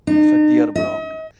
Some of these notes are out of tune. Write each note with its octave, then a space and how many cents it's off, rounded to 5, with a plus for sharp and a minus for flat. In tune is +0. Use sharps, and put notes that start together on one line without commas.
D#4 -40
D#5 +40